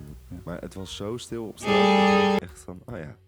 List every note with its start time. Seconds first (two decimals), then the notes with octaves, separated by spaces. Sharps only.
1.62 G3 G#4 A4